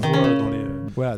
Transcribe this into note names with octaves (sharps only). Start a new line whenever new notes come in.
D#3
C#4
C#3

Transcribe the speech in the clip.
voit dans les. euh, Voilà,